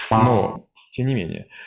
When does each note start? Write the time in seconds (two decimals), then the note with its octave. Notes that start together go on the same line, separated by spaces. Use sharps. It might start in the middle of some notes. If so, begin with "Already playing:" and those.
0.11 A2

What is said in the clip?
но тем не менее,